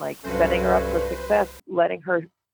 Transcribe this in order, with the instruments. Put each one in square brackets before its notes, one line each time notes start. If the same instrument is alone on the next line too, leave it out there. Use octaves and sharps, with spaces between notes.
[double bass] C2 F#3 [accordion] G2 [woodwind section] A3 C#4 F#4 [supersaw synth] B4 C5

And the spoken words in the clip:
like setting her up for success, letting her